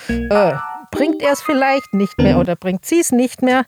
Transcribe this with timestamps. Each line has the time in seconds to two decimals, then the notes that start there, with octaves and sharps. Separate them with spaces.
0.09 B1 A#3 G#6
0.35 F#5 A5 A#5 D6 E6 F#6
0.95 D#4 G4
1.24 B5 C#6 E6
1.45 D#6 C7
2.18 E2 D3 B3 C4 D4 A#4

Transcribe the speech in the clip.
Äh, bringt er es vielleicht nicht mehr oder bringt sie es nicht mehr?